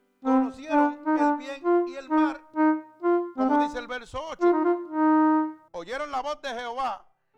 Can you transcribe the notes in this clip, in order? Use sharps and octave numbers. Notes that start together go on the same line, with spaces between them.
C4
D4
D#4
D4
F4
D#4
D#4
F4
C4
D4
F4
D#4
F4
D#4